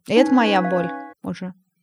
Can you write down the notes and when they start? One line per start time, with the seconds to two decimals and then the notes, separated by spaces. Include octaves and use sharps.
0.17 C#4 D#4 B4 G#5
0.64 F5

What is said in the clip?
И это моя боль уже